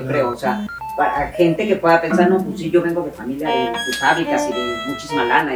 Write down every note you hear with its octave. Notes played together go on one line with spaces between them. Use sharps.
E6
G#3
F6
A5
C#6
A1
D#5
A3
F#3 G3 A3 E4 F4
A#3
G#6
D4
E5
A#4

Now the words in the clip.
Claro. creo, o sea, para gente que pueda pensar, no, pues sí, yo vengo de familia de, de fábricas y de muchísima lana